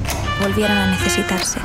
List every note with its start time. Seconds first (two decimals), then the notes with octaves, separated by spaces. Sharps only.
0.24 D5
0.61 B4 G#5
0.98 F4